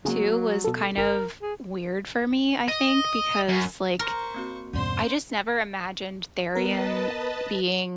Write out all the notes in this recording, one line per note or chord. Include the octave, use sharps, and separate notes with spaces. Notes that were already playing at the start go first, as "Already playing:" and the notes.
C#3 F#3 G#3 A#3
B2 A4
G1 A#4
G#4
D#5
F#2
A#4 C5 C#6
A#3 C4 F#4
E2 G2 B2 C#4 C5 D5 C6
B3 A#4 B4 D#5 A5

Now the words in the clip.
2 was kind of weird for me, I think, because like I just never imagined Tharion being